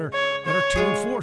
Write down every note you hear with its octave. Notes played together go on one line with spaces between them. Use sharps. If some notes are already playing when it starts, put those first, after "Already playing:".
Already playing: C#3 G#3
C#5
C#5
G#3 F4 G#4